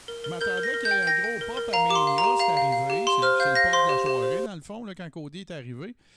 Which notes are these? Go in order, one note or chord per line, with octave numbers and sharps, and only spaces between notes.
A#4
A#4
A#4 G6
A#4
A#6
A#4
G6
G5
G6
G5 A#6
G5
A#4
A#4
F5 A#5
G4 D6
C6
F5
A#5
G4
F5 A#5
F5
F5
G4
G4 C6
C5 F6
F5 G6
F5 A#6
C5 C6
G4
G4
C5